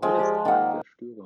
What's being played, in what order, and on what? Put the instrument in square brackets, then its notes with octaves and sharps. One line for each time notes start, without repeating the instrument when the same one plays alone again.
[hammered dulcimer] F3 G#3 [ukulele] G5
[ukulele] G4 G#4 D5
[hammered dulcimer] D#3 A#3 [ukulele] D5 F#5